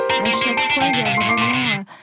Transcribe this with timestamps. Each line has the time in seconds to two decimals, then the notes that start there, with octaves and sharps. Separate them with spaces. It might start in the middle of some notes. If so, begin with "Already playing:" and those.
Already playing: G4 A#4 C5
0.10 C4 A#5
0.26 A#3
0.33 C6
0.42 A#3
0.57 C4 A5
0.70 D4 A5
0.81 F3 G5
0.94 D3
1.05 C3 F5
1.17 C6
1.21 A2
1.29 D6
1.38 A#2
1.41 C6
1.54 C3
1.62 D3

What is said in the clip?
À chaque fois, il y a vraiment euh,